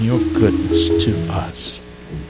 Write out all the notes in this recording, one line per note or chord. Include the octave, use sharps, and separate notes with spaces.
E4
E2 D#4
C#4 E4
E2
C#4
D#4
E2
E4 G#4
F#2 E4 G#4
E3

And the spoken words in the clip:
your goodness to us.